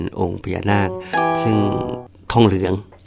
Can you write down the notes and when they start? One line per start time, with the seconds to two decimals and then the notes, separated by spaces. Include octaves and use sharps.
0.68 F#3
1.13 E3 G4 G#5
1.51 B2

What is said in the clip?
องค์พญานาคซึ่งทองเหลือง